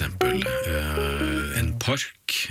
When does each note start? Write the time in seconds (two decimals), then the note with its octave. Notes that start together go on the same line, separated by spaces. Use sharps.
0.01 F#2
0.21 F#4
0.34 G3
0.46 C5
0.80 D2
0.97 G#4
1.21 D#4
1.37 F6
1.56 A#2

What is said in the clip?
Eh, en park